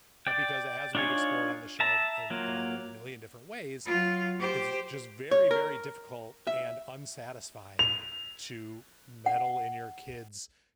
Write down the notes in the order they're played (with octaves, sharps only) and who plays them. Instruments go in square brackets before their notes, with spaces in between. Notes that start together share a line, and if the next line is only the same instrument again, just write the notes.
[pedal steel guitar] D5 G5
D4 D#4 F4 C#5 G#5
E5 A5 A#5
F#3 A#3 F4
[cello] F#3 F4
G4 C5
[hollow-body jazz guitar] C#5
A#4
E5
[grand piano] F7
[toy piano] F#5